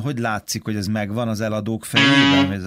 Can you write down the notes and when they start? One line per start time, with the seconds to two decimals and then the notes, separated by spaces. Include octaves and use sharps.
1.97 C#3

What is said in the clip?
hogy látszik, hogy ez megvan az eladók fejében, vagy az